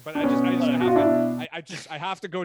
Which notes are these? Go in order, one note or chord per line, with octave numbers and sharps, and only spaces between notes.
D4
B2 B3 C#4
B2
F#4
F4
B2 D4 E4